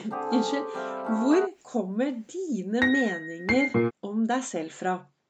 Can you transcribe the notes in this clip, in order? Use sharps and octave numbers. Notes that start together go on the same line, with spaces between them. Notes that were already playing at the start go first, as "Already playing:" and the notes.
D3 C4 G4 G#4
C#4
C6
G3 C4 E5 F5
A3 C#4 E4
B3 E4 F#4 B4
A#6
C7
A#2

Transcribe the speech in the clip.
unnskyld, hvor kommer dine meninger om deg selv fra?